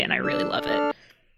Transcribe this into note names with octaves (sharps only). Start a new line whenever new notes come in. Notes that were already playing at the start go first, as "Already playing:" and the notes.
D4 E6
A4
F6